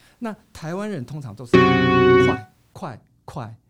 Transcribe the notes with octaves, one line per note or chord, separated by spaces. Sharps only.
B1 F#2 C3 F#4